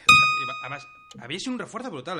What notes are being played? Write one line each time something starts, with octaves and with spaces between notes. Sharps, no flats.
D#6